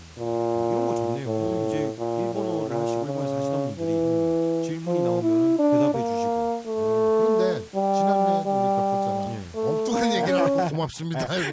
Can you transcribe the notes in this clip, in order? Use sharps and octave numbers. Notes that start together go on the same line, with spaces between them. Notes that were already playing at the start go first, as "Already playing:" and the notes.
A#2
A2
A#2
A2
A#2
C#3
E3
F3
E4
D4
A#3
A3
G3
G3
A3
A#3
C#4